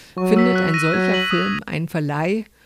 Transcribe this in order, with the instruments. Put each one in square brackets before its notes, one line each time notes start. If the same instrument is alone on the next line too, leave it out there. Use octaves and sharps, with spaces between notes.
[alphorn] F#3 [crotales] C#6
[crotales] E6 B6
F#6
A#6 D#7
[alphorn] F#3 [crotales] G#6
[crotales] B6 F#7
D#6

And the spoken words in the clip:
findet ein solcher Film einen Verleih